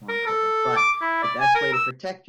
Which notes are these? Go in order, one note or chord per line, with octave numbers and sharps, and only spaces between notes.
A#4
A4
D6
E4
D5
G#5
A#4
E6